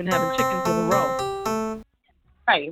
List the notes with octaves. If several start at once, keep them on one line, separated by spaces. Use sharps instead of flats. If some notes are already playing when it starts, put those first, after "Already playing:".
C4
C4
A3
C4
G4
A3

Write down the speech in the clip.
in having chickens in a row. Right,